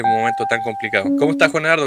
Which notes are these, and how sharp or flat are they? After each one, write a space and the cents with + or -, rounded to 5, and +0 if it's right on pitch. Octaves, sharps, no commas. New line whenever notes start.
G5 +10
C#4 +15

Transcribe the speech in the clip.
en un momento tan complicado. ¿Cómo estás, Juan Eduardo?